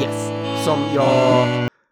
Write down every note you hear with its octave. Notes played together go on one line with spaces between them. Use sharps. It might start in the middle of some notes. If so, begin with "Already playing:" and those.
Already playing: A2 E3 D4
C#4
B2 D4